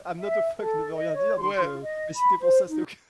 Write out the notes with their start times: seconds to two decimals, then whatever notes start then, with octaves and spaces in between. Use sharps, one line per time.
0.20 E5
0.59 A4
0.95 D#5
1.14 C#5
1.38 C6
1.61 F4
1.82 D#5
2.16 B5
2.41 C5
2.69 D#4